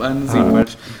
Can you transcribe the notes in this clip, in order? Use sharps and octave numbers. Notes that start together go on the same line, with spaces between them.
B2 F#3 A3 C#4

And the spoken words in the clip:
Anos Ah. ímpares